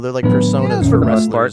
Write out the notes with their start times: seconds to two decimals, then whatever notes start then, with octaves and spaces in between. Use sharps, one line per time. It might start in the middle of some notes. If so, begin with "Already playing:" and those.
0.23 A2 D#3 F#3 B3 D4 B4
0.82 F1 A#2 D#3 C#4
1.03 A3 F4 E5